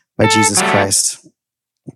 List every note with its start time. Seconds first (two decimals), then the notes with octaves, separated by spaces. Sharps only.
0.24 A4
0.57 F#3 G3 A3